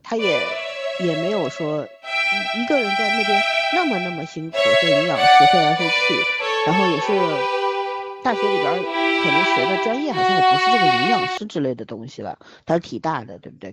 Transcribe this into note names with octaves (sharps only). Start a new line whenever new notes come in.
B4 D5
C#5 E5
E5 G5
E5 G5
C#5 E5
D5 F#5
B4 D5
A4 C#5
A4 C#5
G4 B4
G4 B4
E4 G4
F#4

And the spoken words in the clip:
她也也没有说一个人在那边那么那么辛苦做营养师飞来飞去，然后也是大学里边。可能学的专业好像也不是这个营养师之类的东西吧，他是体大的，对不对？